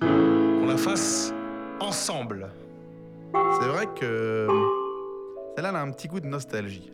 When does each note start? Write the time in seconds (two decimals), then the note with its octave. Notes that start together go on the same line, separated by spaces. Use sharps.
0.01 A2 C#3 E3
3.34 F4 G4 F#5 G5 C#6 E6
4.48 G4 A4 G#5 A5 C6 D6